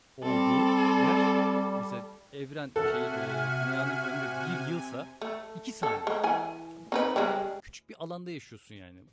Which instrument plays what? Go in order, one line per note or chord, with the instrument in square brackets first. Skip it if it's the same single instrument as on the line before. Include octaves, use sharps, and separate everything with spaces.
[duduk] G3 [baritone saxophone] C4 [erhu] A4
[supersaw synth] C3 G#5 [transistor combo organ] F#4 [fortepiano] A4 [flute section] E5 F6
[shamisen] A3
A4
G#3
E3 G#5
C4 D#4 B4
C#3 G3 G#3